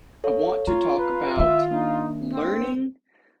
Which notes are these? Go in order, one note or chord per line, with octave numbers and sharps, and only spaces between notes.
A4 C#5 F5
C4 F4 C#5 A#5
B4
D#3 E4 E5
A#3 D4 D#4
C4